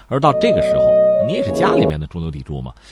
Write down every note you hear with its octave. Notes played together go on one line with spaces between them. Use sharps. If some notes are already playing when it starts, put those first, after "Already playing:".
B2 F#3 A3 D#5
D#5
C#5
D#2 C#3 E3 G#3